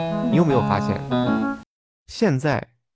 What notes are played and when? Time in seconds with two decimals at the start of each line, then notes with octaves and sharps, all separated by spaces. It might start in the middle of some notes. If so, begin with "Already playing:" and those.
Already playing: E3
0.10 G#3
0.30 F#3
0.50 C#3 G#3
1.10 B2 B3
1.25 A2 C#4
1.41 C#4